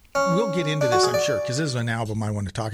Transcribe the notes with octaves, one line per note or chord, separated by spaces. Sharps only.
C#4
D4
F#4
G#4
D5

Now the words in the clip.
we'll get into this, I'm sure, because this is an album I want to talk